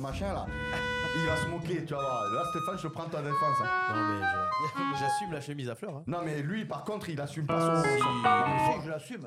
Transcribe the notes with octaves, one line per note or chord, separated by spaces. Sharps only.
A#1 F2
A1 D2 G#2 B4
E2 G#2 C#3
D3 E3
D#6
C#5
F#4
D#4
G5
D#5
C6
C#4
G#5
E3 E4
G#4
B5 D#6
F#4 A#4 F#5 D6
D#4 A5